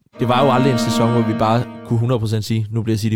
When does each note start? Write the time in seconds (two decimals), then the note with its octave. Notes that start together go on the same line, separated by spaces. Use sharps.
0.18 A2 A#3 D#4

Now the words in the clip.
det var jo aldrig en sæson, hvor vi bare kunne 100% sige, nu bliver City